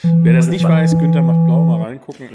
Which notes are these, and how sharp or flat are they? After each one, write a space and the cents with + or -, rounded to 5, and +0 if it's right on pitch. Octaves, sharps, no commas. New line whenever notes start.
E3 +20
E3 +10